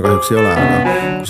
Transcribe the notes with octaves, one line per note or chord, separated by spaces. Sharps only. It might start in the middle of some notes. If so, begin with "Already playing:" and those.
G#4 C5 D6
A4
G2 C3 B3 C#4
F#3 G#5 B5
D3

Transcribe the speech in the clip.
kahjuks ei ole, aga kui